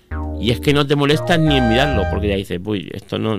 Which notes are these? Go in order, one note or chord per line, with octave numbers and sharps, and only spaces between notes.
D#2 D4
A#2 D#5
B1 G5
E1 E2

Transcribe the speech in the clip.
Y es que no te molestas ni en mirarlo, porque ya dices, uy, esto no,